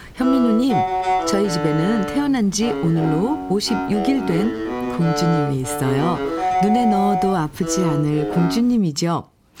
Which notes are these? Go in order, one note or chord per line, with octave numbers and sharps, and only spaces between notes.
E3
F#3
F#3
F#3
E3
D3
D3
C#3
A2
E2
F#2
F#2
F#2
E2
F#2
G#2
A2
A2
B2
B2
D3
D3
C#3
B2
C#3
E3
F#3
F#3
F#3
E3
G#2
E2
F#2